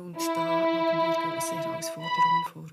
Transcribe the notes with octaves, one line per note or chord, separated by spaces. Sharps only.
E4
B5